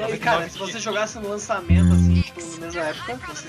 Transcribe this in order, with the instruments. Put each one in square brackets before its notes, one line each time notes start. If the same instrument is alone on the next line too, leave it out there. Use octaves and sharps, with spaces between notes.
[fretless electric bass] F2